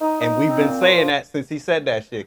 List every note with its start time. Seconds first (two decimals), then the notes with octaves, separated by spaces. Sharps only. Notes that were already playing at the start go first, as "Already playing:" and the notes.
0.01 D#4
0.20 D#4
0.40 C4
0.60 A#2
0.80 F3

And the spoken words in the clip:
And we've been saying that since he said that shit.